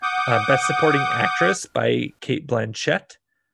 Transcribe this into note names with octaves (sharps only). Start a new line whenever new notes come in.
F#5 D6 D#6 G6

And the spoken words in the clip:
uh, Best Supporting Actress by Cate Blanchett,